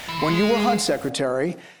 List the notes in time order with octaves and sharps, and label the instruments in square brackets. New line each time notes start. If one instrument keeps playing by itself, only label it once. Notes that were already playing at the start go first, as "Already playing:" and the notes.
[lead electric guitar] E3
D3
G#3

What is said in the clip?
When you were HUD secretary,